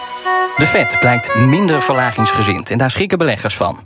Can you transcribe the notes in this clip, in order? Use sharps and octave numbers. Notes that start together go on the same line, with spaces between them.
F#4
F5
F5
C#5
B5
F#4
E5
G4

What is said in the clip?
De Fed blijkt minder verlagingsgezind en daar schrikken beleggers van.